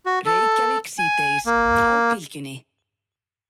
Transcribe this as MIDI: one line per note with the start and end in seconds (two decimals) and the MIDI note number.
0.06 0.19 66
0.26 0.78 69
0.98 1.39 80
1.46 2.13 58